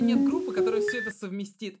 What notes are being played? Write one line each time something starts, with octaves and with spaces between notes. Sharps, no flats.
A#3
C#4
F#4
F#4
G#4
A6